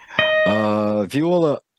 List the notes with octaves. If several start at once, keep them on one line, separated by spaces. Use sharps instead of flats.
D#5